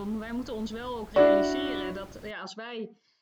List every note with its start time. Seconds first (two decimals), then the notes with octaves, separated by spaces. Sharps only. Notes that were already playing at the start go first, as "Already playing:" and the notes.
1.16 D4 E4 F#4 D5